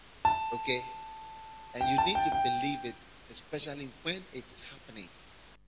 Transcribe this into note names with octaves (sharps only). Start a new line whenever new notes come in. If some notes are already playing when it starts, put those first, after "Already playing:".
A5
G5
A5
G5
G5